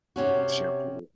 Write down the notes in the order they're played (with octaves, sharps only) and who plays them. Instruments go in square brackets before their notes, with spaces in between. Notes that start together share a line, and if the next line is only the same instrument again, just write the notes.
[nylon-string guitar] C3 C#4 F#4